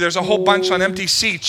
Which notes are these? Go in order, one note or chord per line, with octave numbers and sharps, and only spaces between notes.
F#3